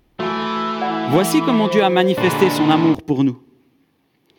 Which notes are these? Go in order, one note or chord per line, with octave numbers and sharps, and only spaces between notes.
E3 A3 F#4 G#5
E4 D5 F#5
C5
A#2 D3 G#3 D4 G#4 B4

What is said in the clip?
Voici comment Dieu a manifesté son amour pour nous.